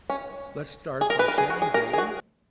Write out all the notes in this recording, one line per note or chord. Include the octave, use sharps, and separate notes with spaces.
C#4
G#4
A#4
B4
A#4
G#4
F#4
G#4
A#4
G#4
F#4